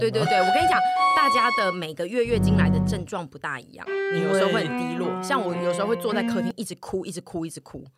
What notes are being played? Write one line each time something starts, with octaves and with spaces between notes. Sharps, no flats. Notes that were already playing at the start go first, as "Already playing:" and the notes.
F#5
C#6
G1 F#3
G4
B3
F#3
F3
A#3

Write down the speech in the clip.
对对对，我跟你讲，大家的每个月月经来的症状不大一样，你有时候会很低落，像我有时候会坐在客厅一直哭，一直哭，一直哭。